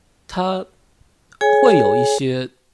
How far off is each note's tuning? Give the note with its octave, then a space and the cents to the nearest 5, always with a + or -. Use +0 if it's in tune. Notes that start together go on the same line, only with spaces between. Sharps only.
G#4 +30 C#5 +0 G#5 -15